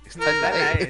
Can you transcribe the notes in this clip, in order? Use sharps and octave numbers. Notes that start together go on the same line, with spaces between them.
A#4
A#4